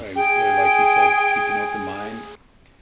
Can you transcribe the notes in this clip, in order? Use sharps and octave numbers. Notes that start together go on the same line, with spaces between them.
G#4 G5